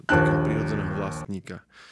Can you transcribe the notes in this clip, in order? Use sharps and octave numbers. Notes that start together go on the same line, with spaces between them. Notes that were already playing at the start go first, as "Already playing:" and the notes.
A#1 D#2 D4 F#6